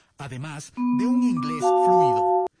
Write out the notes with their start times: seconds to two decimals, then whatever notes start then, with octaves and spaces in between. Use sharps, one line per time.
0.77 B3
1.37 D6
1.61 F#4 F5 A5